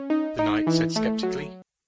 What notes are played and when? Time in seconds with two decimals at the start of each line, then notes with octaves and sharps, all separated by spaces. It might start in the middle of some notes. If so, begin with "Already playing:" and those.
Already playing: C#4
0.10 D#4
0.39 D#4
0.67 E3
0.96 A3
1.23 F#3